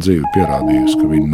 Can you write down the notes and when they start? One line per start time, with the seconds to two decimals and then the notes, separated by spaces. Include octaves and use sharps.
0.24 G#5
0.44 E5
0.62 D#4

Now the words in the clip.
dzīve pierādījusi, ka viņi